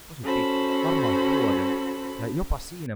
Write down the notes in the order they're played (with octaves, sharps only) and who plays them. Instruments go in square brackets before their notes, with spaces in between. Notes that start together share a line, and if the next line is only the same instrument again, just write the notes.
[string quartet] C#4 F#4 A4 C5 B5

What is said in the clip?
tosi pitkään, varmaan vuoden, ja jopa siinä